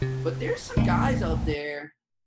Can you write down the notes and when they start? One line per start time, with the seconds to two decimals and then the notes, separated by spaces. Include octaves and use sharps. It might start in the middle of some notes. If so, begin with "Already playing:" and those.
0.02 C3
0.77 F1 A#1 A#2 D3 G#3 A#3
1.22 E1 C2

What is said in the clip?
But there's some guys out there,